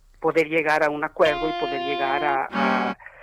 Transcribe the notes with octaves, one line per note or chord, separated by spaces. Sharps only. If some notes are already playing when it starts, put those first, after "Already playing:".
F4
G3 A#3 C#4